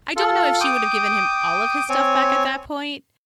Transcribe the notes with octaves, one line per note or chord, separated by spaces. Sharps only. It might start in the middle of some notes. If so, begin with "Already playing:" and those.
F4 A4
G5 D6 D#6
C4 C#5 G#5